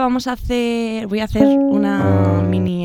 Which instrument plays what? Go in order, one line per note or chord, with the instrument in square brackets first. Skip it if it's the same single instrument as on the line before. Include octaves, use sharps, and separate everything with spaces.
[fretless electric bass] C#4
[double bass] G2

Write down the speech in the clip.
vamos a hacer, voy a hacer una mini